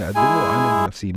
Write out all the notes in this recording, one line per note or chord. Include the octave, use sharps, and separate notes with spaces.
G#3 E4 G#4 G#5